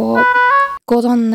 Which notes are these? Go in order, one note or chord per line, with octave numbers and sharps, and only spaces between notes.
B4
B4
C#5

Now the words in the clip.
och godon